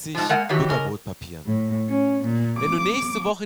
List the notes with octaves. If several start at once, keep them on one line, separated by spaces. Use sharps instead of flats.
G#2 F3
G#3 A#3 F#5
D#3 E3 F#3 G4
C#3 A#4 D#5
A2
C#4
A#2
D6